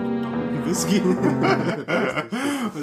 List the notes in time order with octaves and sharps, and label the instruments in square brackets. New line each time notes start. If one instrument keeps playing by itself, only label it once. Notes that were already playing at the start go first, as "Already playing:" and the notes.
Already playing: [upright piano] E2 C3 G3 [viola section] A#3
[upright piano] E2
[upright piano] E2 [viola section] A#3
[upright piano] C3 [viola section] A3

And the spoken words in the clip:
nehme doppelten Whisky. und